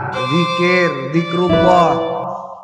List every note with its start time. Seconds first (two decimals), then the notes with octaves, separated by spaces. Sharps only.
0.12 C5 D6
1.15 D5
1.49 E4 B4